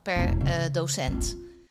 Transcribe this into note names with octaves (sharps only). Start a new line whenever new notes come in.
E1 E4
C#3
C4 F4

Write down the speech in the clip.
per docent.